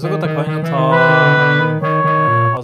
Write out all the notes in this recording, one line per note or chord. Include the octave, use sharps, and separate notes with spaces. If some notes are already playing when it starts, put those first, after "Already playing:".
D#3
D#3
D#3
E3
D#3
E3 B4
D#3
D3
D3
D#3
D#3 C#5
D#3
A#2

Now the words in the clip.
så godt jeg kan å ta eh, Ha